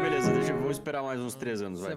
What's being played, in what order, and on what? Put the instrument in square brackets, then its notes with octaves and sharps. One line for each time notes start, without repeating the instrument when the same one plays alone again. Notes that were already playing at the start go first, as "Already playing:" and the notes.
Already playing: [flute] F#4
[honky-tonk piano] C#3 E3 G#3